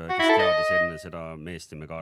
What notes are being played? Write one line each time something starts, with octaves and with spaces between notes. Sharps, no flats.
F#4
E4
A4
D#5